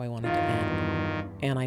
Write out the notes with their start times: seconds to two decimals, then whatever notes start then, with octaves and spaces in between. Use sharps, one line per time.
0.24 E2 G2 D#3 F4 F5